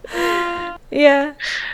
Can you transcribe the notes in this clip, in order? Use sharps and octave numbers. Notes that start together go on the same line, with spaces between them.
F4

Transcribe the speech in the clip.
Yeah,